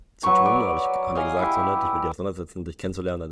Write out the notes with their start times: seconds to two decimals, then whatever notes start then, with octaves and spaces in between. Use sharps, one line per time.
0.23 F#3 B4 C#6
0.45 D5
1.15 D#5 F5 G#5
1.39 E4 G4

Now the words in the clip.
zu tun? Da hab ich, haben wir gesagt, so, ne, dich mit dir auseinandersetzen, dich kennenzulernen, an